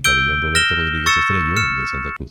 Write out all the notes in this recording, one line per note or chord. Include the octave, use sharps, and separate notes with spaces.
E6 G6 D7 G7
F6 A#6 E7 G7
C#6 E6 A6 C#7 E7
F6 C#7 E7